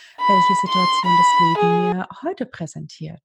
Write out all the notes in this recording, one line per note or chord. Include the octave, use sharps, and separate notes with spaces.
B5
C6
B5
G#4